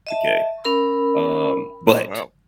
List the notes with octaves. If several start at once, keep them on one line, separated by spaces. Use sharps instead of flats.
D#5 E5 A5
C#4 A#4 B5 E6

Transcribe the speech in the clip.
Okay. Um, but